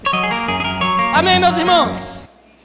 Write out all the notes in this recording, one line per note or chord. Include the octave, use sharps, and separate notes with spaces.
C#5
F#3 D#5
G#4
A#3 A#4
F#2 G#4
G#4
F#2 A#4
F#3 C#5
A#3
F#2
F#2
F#3
A#3
F#2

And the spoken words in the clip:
Amém, meus irmãos?